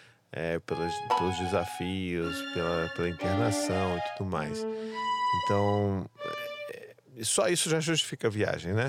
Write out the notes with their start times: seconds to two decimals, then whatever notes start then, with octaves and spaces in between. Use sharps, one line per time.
0.69 G#4 G#5
1.10 B3 F#5 G#5 A5 B5
2.23 C#4 F6 A6
3.20 D4 G4 F5
3.69 D#5 F5 G#5
4.34 A3
4.94 B5
6.19 D5